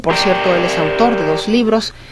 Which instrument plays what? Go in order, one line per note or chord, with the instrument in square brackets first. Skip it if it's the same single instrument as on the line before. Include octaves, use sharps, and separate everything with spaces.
[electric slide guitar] G4 A#4 C5 D5 G5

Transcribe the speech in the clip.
Por cierto, él es autor de dos libros.